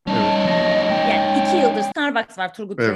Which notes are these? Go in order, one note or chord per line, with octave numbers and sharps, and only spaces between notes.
G3 C#4 D#4 A5
F3 F#3 A#3 D#5
G#3 G5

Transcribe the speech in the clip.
Evet. E, yani iki yıldır Starbucks var Turgut evet.